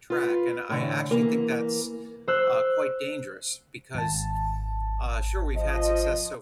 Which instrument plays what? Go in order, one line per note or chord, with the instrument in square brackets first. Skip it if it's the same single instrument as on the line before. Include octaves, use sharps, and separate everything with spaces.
[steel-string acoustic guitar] F4 B4
A2 D3 E3
E3 A#3
[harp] C5 E6 F#6
[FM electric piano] G#1 A5
[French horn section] F3 D#5